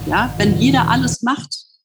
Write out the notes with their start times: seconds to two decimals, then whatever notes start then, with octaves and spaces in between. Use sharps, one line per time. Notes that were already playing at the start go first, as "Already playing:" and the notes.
Already playing: A1 G2 D3
0.38 E1 E2 D3 F3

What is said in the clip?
Ja, wenn jeder alles macht,